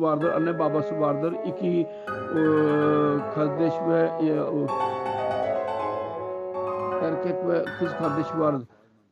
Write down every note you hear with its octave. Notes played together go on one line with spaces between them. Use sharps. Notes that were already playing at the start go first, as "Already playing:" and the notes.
D#3
C#3 E6 G#6
C3
A2
G#3
A3
F#3
G#3
C3 D#6 F#6
G#6
D#6 F#6
D#6 F#6
E6 G#6
C3 D#6 F#6
A3 C#6 E6
G#3
F#3
E3
D#3
C#3
C#3
A2
C3 A5 C#6
F#5 A5
F#5 A5
D#5 F#5
D#5 F#5
C3
A2 C#5 E5
C5
F#5 A5
G#2 G#5 C6
A2
E3
F#3
F#3 A5 C#6
C6 D#6
C6 D#6
F#3 D#6 F#6
E3
F#3
F#6 A6
F#3
D#6 F#6
E3
C#6 E6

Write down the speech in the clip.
vardır. Anne babası vardır. İki e, kardeş ve erkek ve kız kardeş vardır.